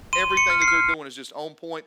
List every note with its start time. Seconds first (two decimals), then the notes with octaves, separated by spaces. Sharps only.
0.13 C6 D#7
0.30 C6
0.37 C#7
0.50 F6
0.62 C7
0.68 F6